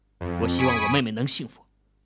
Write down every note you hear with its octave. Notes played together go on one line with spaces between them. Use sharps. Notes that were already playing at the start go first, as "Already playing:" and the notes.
F2
G#5 B5 C#6 D#6 B6 D7